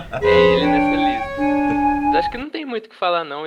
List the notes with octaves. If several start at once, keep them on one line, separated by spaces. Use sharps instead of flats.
F2 G#4 B4 C5
D4 C#5 G5
D4 G#5